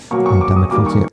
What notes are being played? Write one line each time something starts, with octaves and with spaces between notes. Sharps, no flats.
B2 F#3 A#3 C#6
C#6
D6
D#6
D#3 G3 A#3 D6
C#6